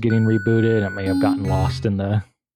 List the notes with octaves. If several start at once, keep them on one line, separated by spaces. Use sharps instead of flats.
F#6
C#4
E2 C3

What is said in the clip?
getting rebooted. It may have gotten lost in the